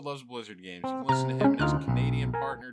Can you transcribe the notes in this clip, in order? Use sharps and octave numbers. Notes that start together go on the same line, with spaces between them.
C4
C3 A#5 F6
G#3 C#4
D2 D#4 F4 F6 F#6
B1
A#4 G#5